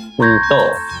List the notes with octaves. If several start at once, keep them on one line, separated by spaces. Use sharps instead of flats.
A#5 C6 C#6 G6 G#6 A#6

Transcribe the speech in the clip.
うんと、